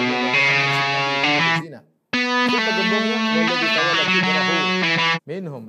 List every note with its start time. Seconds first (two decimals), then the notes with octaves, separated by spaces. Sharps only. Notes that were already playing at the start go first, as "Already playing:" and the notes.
Already playing: B2
0.33 C#3
1.23 D3
1.39 E3
2.14 B3
2.49 B3
2.58 A3
3.47 B3
3.62 A3
3.78 D3
3.93 F#3
4.08 F#3
4.23 F#3
4.83 E3
4.98 E3